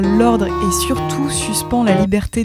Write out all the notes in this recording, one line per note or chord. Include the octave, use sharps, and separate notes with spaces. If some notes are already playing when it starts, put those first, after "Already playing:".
F3 D#4
F#4
D#3
D#4
D#3 F#3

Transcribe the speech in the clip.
l'ordre et surtout suspend la liberté